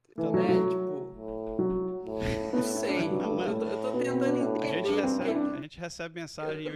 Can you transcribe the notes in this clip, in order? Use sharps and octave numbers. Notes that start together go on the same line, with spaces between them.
E3 A3
F#3
F#3
A2
F#3
A2
A2 B3
E4
D4
G2 E4
F#3
A3
A2 A3
B2 B3
C4
D4
A2
G2 D4
C4
C4
E4
D4